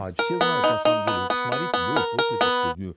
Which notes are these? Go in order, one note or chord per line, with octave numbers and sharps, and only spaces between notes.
A#4
B3
D#4
D#4
B3
B3
B3
B3
A#4
A#4
B3